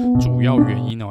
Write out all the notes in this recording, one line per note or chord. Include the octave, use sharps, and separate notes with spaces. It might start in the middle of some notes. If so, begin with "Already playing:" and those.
Already playing: B3
B2
D4